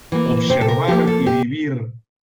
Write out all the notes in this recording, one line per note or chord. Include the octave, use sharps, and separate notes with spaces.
E3 A#3
C3 C5
A4
A#4
F3 A#3 G4
A4
C3 G4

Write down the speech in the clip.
observar y vivir